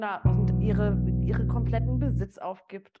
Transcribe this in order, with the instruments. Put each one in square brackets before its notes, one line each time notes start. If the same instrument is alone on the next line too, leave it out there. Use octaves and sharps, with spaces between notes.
[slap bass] B1 B2 E3 F#3